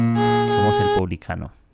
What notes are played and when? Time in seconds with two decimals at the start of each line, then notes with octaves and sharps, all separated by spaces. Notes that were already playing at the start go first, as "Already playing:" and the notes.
Already playing: A#2
0.16 G#4
0.49 G#4